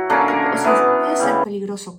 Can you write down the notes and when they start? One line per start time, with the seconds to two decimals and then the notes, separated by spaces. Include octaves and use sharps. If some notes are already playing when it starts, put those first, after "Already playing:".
Already playing: F#3 E4 F#4
0.10 D3 A#3 C#4 D4
0.28 A#4
0.64 E3 B3
1.20 C#3 E3 G3